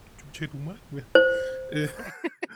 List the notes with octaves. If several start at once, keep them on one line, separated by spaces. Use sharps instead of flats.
C5